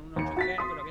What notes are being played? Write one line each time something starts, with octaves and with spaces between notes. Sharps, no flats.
D#2 C#7
F#4 A6 B6
C6 D#6